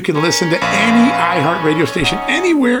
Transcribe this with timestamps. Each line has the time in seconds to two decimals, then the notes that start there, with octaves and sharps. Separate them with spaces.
0.15 C#4 A#4
0.62 A#1 B4 F5
2.03 D#4 F#5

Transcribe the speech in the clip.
can listen to any iHeartRadio station anywhere